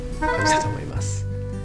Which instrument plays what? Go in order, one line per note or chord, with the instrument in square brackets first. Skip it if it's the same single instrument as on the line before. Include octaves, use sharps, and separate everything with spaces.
[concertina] D#4
B4
E5
C5
D#4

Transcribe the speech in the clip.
感じだと思います。